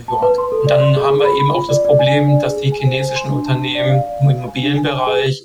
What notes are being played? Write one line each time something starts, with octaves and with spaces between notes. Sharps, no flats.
A5
B4
C6
A4
D5
C6
G#4
G#4
B5
B5
F4
D5
D5
G#5
D4
D5
G#4
G#4
G#5
C5
G#5
C6
D4
A5
D4
D5
F5
D5
F5
F5
G#5
D4
G#5
G#5
G#4